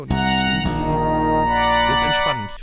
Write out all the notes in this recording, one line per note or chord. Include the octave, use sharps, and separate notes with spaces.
C2 F#5 A#5
A#1 D#3 A#5
D5 F#5 B5